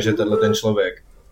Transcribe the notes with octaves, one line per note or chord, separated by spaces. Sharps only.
E4
D#4
F4
D#4
A4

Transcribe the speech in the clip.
že tenhle ten člověk